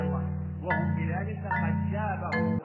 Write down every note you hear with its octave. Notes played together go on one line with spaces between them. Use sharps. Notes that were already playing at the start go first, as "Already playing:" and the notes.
Already playing: F2 D3 F#3 B4
F#2 D3 F3 G#3
F#2 D3 F3 G#3
G#2 F3 A3 B4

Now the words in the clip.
الله. وهم بذلك قد شابهوا